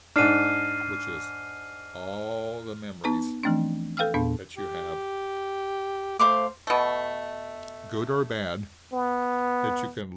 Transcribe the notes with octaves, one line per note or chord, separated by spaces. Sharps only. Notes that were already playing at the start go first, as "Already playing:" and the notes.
G#2 D4 F6 C7 D#7
B3 D#4 B4 A#5
E3 F3 A3 C4 D4
A4 B4 F5 G5 E6 F6
E2 A#2 B3 D4
G4
A3 C5 F5 D6
B2 A3
B3